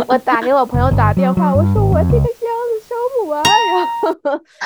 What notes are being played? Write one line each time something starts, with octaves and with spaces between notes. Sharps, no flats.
F1
G1
F#3
F#3
G2
G#1
F2
C#2
A#5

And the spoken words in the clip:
我打给我朋友打电话，我说我这个箱子收不完，然后